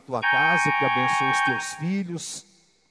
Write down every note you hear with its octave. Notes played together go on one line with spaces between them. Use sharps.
G5 G#5 A#5 C#6 G6